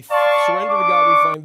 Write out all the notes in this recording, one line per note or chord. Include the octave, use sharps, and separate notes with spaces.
D5 F5 A5 C6 C#6
D4 C#6 D6